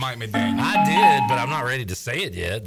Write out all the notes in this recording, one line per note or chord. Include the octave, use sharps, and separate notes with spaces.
A#3 C#4
G3 G#5
A#5
G#5
C#4
A#5